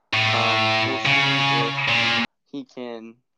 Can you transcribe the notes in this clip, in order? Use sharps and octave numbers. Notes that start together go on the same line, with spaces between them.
A2
C#3
A#2